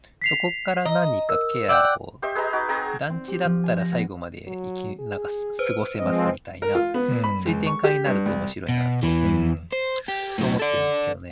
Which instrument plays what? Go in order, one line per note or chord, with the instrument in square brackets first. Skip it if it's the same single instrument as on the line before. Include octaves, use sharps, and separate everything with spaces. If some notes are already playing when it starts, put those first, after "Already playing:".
[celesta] B6 C7 F7
[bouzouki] D#5 [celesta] A#5
[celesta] A#4 E6
[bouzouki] D5 F#5 G5 [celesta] E6 G6
[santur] G4 C5 D#5 E5
G#4 B4 D#5 A#5
D#4 F#4 B5 D6
C4 G#4 A#5 D#6
[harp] C4
G4
F3
G#5
A#6
B3
[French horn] F#3
G#4
[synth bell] B4 C5
[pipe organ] F3 G#3 C4 [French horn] D#5
[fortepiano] A#4
F4
B3
B5
C#2
C#6
G4
G2
C2
[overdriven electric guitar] B2
E2 E3
C5
G4
A2 F#3
A4 D5